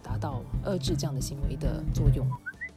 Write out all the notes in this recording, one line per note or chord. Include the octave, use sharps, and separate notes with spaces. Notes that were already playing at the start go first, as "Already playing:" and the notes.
G#2
A#2
C3
C#3
D#3
D#3
D#3
C3
A#2
C3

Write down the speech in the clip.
达到遏制这样的行为的作用。